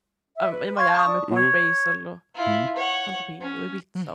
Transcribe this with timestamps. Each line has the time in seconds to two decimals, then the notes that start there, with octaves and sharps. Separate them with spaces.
0.36 E5
0.51 B4
0.77 F5 C6 C#6 G#6
0.95 A5 C#6 D#6
1.06 D4
1.36 C#5
2.35 E4 F4
2.76 C#5 F#5
3.41 C#4